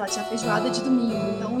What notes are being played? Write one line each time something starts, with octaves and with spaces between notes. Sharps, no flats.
D4 F#4 E5 A5 B5
D3 E3 F3 C4 D4 E4
C2 A2 E3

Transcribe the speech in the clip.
lá, tinha feijoada de domingo. Então